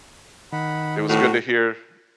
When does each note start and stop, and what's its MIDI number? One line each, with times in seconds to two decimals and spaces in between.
0.52 1.21 51
0.52 0.95 78
0.52 0.95 83
1.09 1.32 45
1.09 1.32 66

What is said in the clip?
it was good to hear.